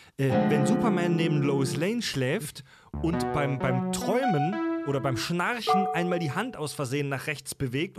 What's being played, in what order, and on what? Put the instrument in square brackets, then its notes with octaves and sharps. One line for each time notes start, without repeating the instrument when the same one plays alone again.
[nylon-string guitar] D3 F3 G#3 A3 C4
[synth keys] D2
B2
F#3
B3
F#5
E4
[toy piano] A4 F#5 D6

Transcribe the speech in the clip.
äh, wenn Superman neben Lois Lane schläft und beim, beim Träumen oder beim Schnarchen einmal die Hand aus Versehen nach rechts bewegt